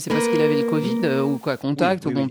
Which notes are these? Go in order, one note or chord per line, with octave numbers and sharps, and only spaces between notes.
A#3 A#4 B4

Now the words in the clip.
c'est parce qu'il avait le Covid euh, ou quoi, contact, Oui, oui, ou bon, oui.